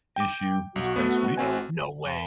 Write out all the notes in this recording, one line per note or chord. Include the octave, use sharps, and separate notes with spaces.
G5 D6
B1 F#4
A3 B3
A1 C4 G#5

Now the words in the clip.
issue this past week. Uh-oh. no way.